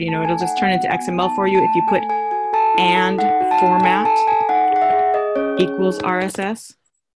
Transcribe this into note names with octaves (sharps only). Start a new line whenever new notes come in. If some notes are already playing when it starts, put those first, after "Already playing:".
Already playing: A3
A5
A4
G#5
D#4
F#5
B3 F#5
F#4
G#5
B3
D#4 A5
A3
A5
A3
A4 G#5
A4 G#5
F#4 G#5
A4 A5
E4
A4
D#4 F#5
F#4
A5
D#4
A4 G#5
A4 A5
A4 G#5
D#4 F#5
G#4
F#5
E5
G#4
G#4 D#5
C#4 C#5
G#4 C#5
D#4
D#4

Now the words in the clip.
You know, it'll just turn into XML for you if you put and format equals RSS.